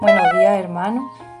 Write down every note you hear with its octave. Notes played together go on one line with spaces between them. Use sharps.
E5
G#5
F#5
E5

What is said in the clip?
Buenos días hermanos.